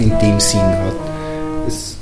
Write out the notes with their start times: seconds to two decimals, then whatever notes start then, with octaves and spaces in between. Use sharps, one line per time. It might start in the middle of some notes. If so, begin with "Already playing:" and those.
0.09 E3 E4
0.53 E3 E4
0.97 D#3 D#4